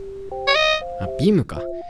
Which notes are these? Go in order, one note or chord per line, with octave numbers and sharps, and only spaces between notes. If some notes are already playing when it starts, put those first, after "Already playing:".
C#5
D#5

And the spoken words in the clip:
あビームか。